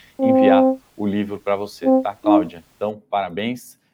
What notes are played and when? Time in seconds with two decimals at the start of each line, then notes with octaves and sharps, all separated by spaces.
0.20 C4
1.85 C4
2.26 D#4